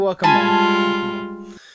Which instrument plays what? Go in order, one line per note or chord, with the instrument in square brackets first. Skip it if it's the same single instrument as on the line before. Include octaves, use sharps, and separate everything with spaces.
[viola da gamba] G3 G#3 F4 [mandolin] G#5 A5 B5